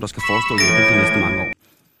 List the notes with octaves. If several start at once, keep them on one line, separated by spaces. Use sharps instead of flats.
B5 C#6 E6
A2 E3 G#6 A#6 D7